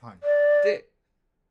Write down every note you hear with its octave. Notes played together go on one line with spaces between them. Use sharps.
D5